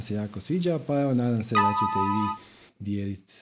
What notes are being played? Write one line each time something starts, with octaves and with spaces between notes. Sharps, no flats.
A5 B5 D#6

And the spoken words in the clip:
se jako sviđa, pa evo, nadam se da ćete i vi dijeliti